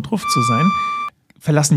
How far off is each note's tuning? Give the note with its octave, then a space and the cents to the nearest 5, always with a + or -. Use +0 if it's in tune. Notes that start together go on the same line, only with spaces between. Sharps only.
D6 +0